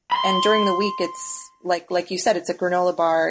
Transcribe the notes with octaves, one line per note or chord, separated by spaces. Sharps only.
B5 C6